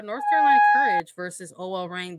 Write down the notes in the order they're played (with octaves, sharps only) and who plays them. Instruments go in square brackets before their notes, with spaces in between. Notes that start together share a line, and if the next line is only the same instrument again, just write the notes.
[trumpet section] G#5